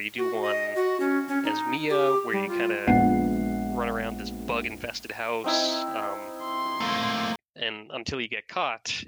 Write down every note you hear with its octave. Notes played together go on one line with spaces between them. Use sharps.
F#4
D#5
F#4
C#4
C#4
D#4
G4
G3
F4
A#1 G#3 B3 F#5 C7
C4 D#4 E4
C6
A3 A#3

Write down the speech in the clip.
You do one as Mia, where you kind of run around this bug infested house, um, and until you get caught.